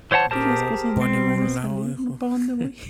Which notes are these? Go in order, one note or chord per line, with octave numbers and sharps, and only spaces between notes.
E3 C5 C#5 F#5 A5
G4 G#4 A#4 C5 A5
C4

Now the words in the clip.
pues las No, cosas pa' no van a lado, salir, no para dónde voy.